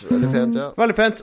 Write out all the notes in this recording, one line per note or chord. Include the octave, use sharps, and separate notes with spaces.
B3
C3
A#3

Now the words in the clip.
Veldig pent, ja. Veldig pent.